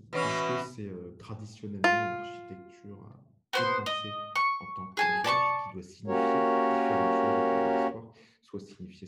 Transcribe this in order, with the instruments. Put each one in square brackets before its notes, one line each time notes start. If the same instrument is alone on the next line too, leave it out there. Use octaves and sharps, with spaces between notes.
[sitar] B2 E3 C#4
[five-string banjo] F4
[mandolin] B3 C5 C6
D#5
C#6
G#4 G#5 A5
D5 A5 B5 C#6
[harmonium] A#3 C#4 F#4 G4 A#4 C#5